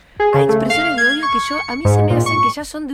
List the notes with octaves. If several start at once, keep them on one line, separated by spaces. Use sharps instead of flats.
G#4
C#3
A3
F5
G#6
C#6
C#7
G#2
A#2
C#6